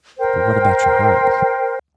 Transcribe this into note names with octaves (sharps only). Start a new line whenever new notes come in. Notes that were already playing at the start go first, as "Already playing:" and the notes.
A#4 C5 G5